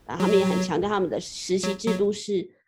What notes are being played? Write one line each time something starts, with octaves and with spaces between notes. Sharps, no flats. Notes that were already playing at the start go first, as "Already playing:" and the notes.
F#3
F#3
F#3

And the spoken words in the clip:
然后他们也很强调他们的实习制度是